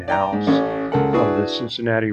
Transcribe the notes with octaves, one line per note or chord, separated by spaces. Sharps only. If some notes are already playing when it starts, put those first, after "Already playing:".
D5 G5 A#5
G#2
A1 A3 C#4
C#2 A4 A#4 F#5
D4 E4 F#4 G#4 B4 G#5